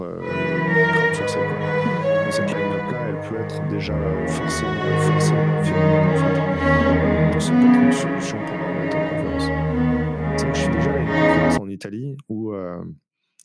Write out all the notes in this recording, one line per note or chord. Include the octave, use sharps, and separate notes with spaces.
F#2 E3 B4
A#4
G#2 D#3 B4
B4
G#2 E3 C#5
B4
G#2 D#3
D#2 C#3 E3
F#4
G#2 D#3
F#2 D#3 D#4
C#4
E2 D#3 C#4
G#3
F#2 C#3 E3 B3
C#4
F#2 C#3 E3 D#4
D#4
D#2 D#3 C#4
B3
D#2 C#3 E3 G#3
F#3
E2 C#3 E3 D#4